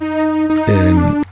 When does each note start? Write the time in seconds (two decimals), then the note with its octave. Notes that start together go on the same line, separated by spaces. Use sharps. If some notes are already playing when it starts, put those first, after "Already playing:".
Already playing: D#4
0.50 D#4
0.97 D4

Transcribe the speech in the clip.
ehm,